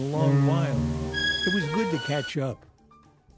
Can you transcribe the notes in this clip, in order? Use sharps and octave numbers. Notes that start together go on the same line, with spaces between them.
C#3
D#2
G#6
A#4
F#6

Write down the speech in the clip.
long while. It was good to catch up.